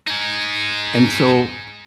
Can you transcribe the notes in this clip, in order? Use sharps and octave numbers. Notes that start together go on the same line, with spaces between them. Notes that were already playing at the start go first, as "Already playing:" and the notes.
D#4 G#4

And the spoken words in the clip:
And so